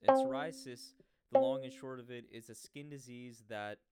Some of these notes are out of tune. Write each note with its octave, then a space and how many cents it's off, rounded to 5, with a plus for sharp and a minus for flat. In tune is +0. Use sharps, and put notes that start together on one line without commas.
C4 +25
C4 +25